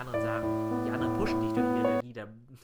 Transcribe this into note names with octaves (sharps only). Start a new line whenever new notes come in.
A2 D5
A2
B3
A2
A2
B3
C#5